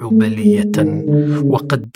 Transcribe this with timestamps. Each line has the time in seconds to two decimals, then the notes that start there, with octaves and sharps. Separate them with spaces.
0.11 A3
0.43 G#3
0.75 D#3
1.08 D3
1.40 C#3